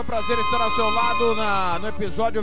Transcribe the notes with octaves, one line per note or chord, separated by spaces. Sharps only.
C6 D#6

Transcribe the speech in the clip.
um prazer estar ao seu lado na, no episódio